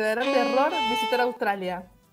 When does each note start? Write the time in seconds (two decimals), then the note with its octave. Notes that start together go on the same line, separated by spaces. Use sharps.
0.20 C#4
0.72 A4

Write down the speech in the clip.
dará terror visitar Australia.